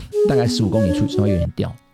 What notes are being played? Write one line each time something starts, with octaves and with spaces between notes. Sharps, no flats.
G#4
G#4
B3
E4
C#5
D4
F#4
D5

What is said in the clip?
大概十五公里处稍微有点掉